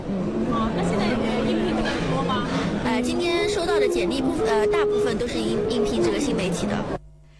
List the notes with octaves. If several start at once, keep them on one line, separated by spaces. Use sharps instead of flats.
G#3
A3
B3
A3
F3
G#3
B3
A3
F3
E3
F3
G#3
F3
F3
F3
G#3
B3
F4
G#4
G#4
F4
E4
C4
E4
A4
G#4
E4
F4
G#4
A4
G#4
F4
E4
D4
F3
F3
G#3